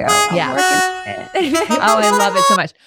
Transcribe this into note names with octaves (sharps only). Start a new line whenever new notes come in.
G#4
F#4
E4
D#4
G#4
G#4
B4
A#4
C#5